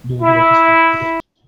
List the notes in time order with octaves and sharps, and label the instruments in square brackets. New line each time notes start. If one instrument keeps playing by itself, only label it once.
[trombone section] E4